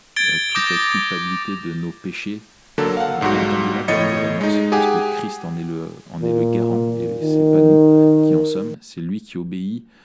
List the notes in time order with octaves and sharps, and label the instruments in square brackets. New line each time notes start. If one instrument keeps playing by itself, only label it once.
[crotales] G#6 A6 D7 G7
D6 D#6 G6 A#6 D7 G7
[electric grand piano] D3 F#3 A#3 A4
F5 F#5
B1 G#2 G3 F#4
G1 A2 C#5 D#5 A6 C#7
G#3 D#4
G4 G#4 F#5 G#5
[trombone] A#2
D#3